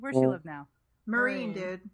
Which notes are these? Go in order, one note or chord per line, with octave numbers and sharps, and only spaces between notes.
C3